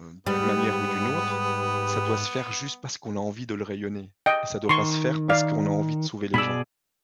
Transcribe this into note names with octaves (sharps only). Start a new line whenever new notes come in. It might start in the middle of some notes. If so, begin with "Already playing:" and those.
G#2 G3 B3 G4 B4
D#5 G5
D#3 C6 C#6
D5 F5
B2 G#4 D5 B5 E6